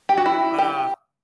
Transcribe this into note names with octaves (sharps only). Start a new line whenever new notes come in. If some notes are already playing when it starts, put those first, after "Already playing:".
G4
F#4
E4
G4